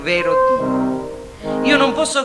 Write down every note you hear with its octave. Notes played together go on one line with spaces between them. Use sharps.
C5
C3 D#3 G3 C4 A#4
D#3 G#3 C4 A#4